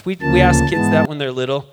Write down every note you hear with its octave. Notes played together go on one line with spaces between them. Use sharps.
D2 C#3 F3 A#3 A5
G#2 E3 G#3 B3 A5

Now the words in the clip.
We, we ask kids that when they're little.